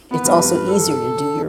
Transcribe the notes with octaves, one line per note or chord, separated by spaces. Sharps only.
B3 B4
G2
G2
G2
F#3 A4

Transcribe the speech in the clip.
it's also easier to do your